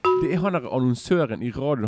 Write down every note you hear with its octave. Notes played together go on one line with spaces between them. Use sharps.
F#4 B5